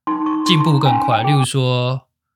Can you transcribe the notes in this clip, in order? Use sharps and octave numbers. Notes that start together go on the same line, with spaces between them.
D#4 C6
C#6
D#4 C6
C6
A#5
C#4 G#5
G5
G#4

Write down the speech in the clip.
进步更快。例如说，